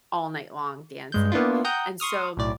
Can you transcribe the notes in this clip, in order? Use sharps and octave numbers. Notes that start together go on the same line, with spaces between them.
G2 G#3 G6
A#3 B3 D4 E4 F4
F#5 G5 A#5 D#6 G6
C6 C#6 D#6 F6
B1 A2 D5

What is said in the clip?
all night long dancing and so